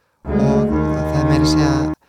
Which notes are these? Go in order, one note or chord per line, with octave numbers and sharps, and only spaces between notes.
D2 G#3
D#2 D#3